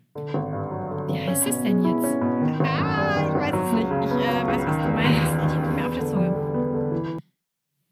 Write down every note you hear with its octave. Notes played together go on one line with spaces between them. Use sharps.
D3
G#1
G2
F#3
D3
G#1
C#4
B2
G#3
E4
C#4
B2
D#3
G#1
F#2
G3
D#3
G#1
F#3
C#2
C#3
B3
F#3
C#2
D#3
E1
D#2
E1
D#3
E1
B3
D3
G3
D3
B3
D3
E3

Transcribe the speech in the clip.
Wie heißt es denn jetzt? Ah, ich weiß es nicht. Ich äh, weiß, was du meinst. Es liegt mir auf der Zunge.